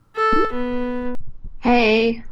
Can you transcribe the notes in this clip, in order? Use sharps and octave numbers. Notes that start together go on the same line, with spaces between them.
A4
B3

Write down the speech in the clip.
Hey.